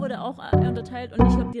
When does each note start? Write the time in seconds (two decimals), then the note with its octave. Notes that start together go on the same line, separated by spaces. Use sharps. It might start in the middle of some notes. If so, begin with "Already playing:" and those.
Already playing: F3 G#3
0.53 F#2 D3 F#3
1.19 C2 A#2 F#3 B3